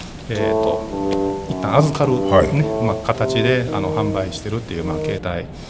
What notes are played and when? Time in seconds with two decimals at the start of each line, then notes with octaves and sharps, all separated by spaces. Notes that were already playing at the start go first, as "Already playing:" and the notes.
0.35 A2
0.91 G2
1.46 F#2
2.01 G2
2.57 A2
3.12 C3
3.68 D#3
4.79 D#3